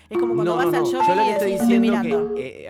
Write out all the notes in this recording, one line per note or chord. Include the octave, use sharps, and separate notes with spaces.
F4
F4
A5
D5
A#3
G#4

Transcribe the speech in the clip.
Es como cuando no, vas no, al no. shopping Yo lo y que estoy decís, estoy diciendo que, mirando. eh,